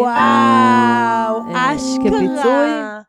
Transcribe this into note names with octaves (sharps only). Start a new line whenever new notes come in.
A#2 A#3 D4 G4 A5 A#5
C4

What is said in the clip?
וואו, אשכרה. כפיצוי,